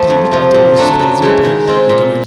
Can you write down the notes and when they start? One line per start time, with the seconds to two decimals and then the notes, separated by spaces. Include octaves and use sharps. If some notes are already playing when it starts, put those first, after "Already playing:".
Already playing: F3 A3 B3
0.10 F2
0.31 C3 F3
0.54 A#2
0.77 F#3 A3 D4
0.99 F#2
1.22 C#3 E3 G#3
1.45 D#3
1.67 G#3 C4 F4
1.89 A#2